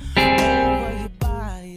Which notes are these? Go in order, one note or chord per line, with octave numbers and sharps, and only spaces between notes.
G3 C4 G#4